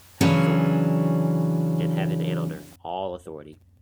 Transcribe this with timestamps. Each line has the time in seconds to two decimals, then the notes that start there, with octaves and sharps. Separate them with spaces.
0.21 C#3 E3 F#3 C#4 D4